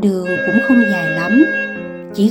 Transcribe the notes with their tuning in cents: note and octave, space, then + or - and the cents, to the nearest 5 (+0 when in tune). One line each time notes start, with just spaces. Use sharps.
C#5 -35